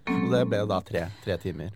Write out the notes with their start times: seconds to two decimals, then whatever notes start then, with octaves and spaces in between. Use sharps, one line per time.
0.07 F#3 G#3 A#3 C4 C#4 A4